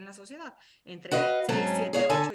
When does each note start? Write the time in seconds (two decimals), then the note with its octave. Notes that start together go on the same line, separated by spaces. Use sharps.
1.11 F#4 B4 D#5 F5
1.49 G#2 F#3 C4 C#4 G#4 A5
1.93 G#4 C#5 F5
2.09 D3 A4 G#5 A5